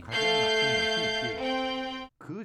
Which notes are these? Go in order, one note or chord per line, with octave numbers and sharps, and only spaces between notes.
A3 F5 G6 C7
C4 G5